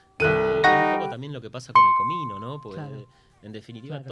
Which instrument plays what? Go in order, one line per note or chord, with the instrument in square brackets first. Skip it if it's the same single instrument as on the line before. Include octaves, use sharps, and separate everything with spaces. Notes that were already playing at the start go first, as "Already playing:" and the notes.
[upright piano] C2 F#6 D#7 [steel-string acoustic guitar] D#3 A4
[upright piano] G3 [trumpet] D#4 [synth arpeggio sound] F#5 C#6 A#6 [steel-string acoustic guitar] G5
[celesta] C6 C#7